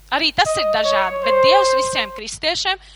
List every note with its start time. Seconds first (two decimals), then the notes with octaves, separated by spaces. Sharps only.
0.46 D#5
0.85 C#5
1.24 C5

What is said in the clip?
Arī tas ir dažādi, bet Dievs visiem kristiešiem